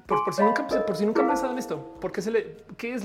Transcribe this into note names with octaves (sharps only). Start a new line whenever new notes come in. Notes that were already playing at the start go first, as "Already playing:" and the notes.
G#4 G#5 C6
C#5 D#5 F5 B5
D4 A4 A#4 D#5
E4 G#4 A#4 B4 F5 F#5
C5 A5